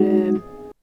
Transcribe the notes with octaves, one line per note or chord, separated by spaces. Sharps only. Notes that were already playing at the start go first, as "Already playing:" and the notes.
Already playing: G#3 D#4 F#4 G#4